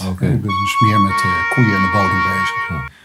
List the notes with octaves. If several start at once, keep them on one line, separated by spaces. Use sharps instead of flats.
C#6
A#4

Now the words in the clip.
Ik ben dus meer met de koeien en de bodem bezig. Ja.